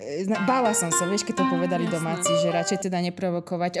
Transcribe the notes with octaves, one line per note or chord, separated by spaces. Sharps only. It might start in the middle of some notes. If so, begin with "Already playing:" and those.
F3
G#5
A#4
F4
C4
A#3
D5
G4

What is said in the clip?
eh, bála som sa, vieš, keď to povedali Jasné. domáci, že radšej teda neprovokovať.